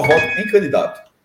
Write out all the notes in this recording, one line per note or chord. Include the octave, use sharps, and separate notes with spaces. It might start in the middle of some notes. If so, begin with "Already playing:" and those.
C#7
G#6
D#7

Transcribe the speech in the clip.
voto em candidato.